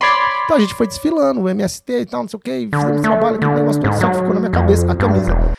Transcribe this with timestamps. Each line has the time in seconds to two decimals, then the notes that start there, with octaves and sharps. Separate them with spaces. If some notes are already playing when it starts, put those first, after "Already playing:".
0.01 C#5 D5 B5 C6
2.73 D3
3.04 A3
3.42 D3
3.84 G#2
4.01 F#3
4.53 F2
5.00 G2
5.27 E1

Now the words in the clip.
Então a gente foi desfilando, o MST e tal, não sei o que, fizemos trabalho, aquele negócio todo, só que ficou na minha cabeça a camisa.